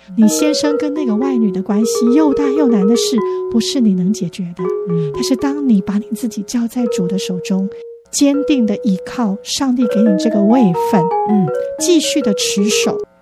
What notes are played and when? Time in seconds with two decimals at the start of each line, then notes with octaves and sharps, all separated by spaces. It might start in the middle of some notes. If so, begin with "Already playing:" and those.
0.22 D#4 D#5
0.30 A#4
0.39 B4
0.46 C#5
0.64 A#4
0.71 B4
0.96 F#4
1.09 G#4
1.22 F#4
1.70 G#4
1.82 A#4
1.95 G#4
2.07 A#4
2.19 G#4
2.32 A#4
2.44 G#4
2.56 A#4
2.69 G#4
2.82 A#4
2.94 G#4
3.18 F#4
4.59 F#4
4.65 G#4
4.90 G#4
5.14 F#4
5.39 G#4
6.79 B4
6.86 A#4
8.34 B4
9.82 B4
9.90 C#5
9.97 B4
10.06 D#4 D#5
10.23 D#5
10.31 E4 E5
10.50 G#5
10.56 F#4 F#5
10.74 A#4 A#5
10.93 A#4 A#5
11.11 G#4 G#5
11.29 F#4 F#5
11.48 B4
11.54 C#5
11.79 D#4 D#5
12.04 C#5
12.21 B4
12.41 A#4
12.58 G#4
12.71 A#4
12.83 G#4